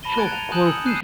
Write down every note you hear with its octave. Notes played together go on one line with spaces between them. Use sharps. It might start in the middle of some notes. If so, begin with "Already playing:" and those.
A5 B5 A#6 D#7 G7
A#5 F#6 G#6 A6 C#7 D7
D#7 F7
G#5 D#6 F#6 G6 E7 F#7
E6 C#7 F#7
D#6 F#6 G6 C7 D#7 E7